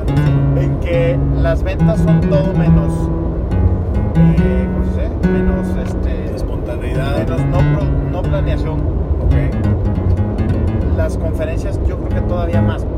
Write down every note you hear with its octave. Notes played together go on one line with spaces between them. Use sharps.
C#3
D3
C#3
C#3
E3
F#3
E3
F#3
D3
F#3
E3
E3
F#2
G#2
E3
F#3
F#3
D3
B2
A2
B2
C#3
C#3
D3
C#3
D3
C#3
A2
G#2
G#2
F#2
G#2
A2
B2
A2
A2
F#2
G#2
G#2